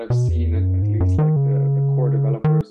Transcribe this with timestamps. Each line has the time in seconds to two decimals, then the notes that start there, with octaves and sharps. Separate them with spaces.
0.10 B2
0.28 E2
0.55 F#2
0.82 G#2
1.00 F#2
1.18 D#3
1.36 C#3
2.44 D#3